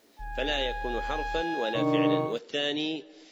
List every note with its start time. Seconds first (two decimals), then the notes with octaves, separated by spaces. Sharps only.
0.19 D#1 G#5
1.75 C3 D#3 D4 C#6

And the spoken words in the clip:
فلا يكون حرفا ولا فعلا. والثاني